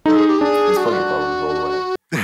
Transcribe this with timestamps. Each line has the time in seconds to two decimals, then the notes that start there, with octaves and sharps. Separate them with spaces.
0.06 D#4 A4
0.16 G#4
0.28 G4
0.39 D4 G#4
0.77 F#4
0.85 F4
0.93 F#4